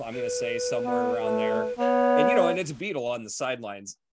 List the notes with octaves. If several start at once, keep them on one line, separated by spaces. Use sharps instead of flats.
B4
B3
A3
B3 C#5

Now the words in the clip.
I'm going to say somewhere around there, and you know, and it's Bielema on the sidelines.